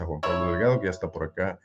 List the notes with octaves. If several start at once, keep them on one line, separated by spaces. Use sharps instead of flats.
E4 C#5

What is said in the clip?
a Juan Pablo Delgado, que ya está por acá